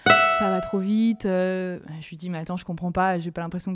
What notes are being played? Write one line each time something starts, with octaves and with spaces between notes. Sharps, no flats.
E5 F#5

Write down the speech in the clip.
ça va trop vite je lui dis mais attends je comprends pas j'ai pas l'impression